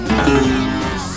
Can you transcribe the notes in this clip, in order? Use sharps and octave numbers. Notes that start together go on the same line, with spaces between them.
A2
E2
C#3
C3